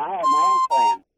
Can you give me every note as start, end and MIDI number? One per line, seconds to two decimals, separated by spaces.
0.23 0.65 84
0.71 0.91 82